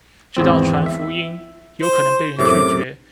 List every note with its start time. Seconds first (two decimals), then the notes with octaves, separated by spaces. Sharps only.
0.37 G#1 E2 C4
0.86 E5
1.82 C5
2.39 F#2 A2 C3 D6